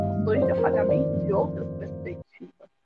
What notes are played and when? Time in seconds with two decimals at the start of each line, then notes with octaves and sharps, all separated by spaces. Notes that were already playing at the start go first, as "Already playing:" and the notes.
Already playing: G1 D#3 G3 D#5 F5
0.18 G1
0.36 D5
0.41 F2 C5
0.57 A#4
0.65 F2
0.73 C5
0.89 D#3 D5
1.13 F2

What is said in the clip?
noções de apagamento de outras perspectivas,